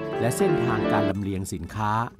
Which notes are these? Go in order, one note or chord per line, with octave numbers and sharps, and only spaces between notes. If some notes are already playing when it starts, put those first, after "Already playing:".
Already playing: D3 F3 A3 E4 C#5
G4
G4
F4
D4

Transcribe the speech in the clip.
และเส้นทางการลำเลียงสินค้า